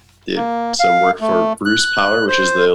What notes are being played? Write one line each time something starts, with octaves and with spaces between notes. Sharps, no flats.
A#3
F5
A3
F#6
C5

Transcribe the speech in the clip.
did some work for Bruce Power, which is the